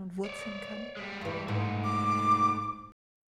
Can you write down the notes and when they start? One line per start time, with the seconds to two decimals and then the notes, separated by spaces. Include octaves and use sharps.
0.25 C#5 D5
0.97 G3 G#3
1.21 G2 E3
1.48 G#2 A3 D#4
1.84 D6